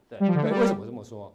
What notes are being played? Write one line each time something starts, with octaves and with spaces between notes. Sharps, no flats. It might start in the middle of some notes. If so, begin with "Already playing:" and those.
G3
F3
D3
A3
G3